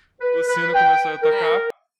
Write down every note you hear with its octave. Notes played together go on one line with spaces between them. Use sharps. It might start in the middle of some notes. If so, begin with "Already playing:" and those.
B4
B4
G5
A#4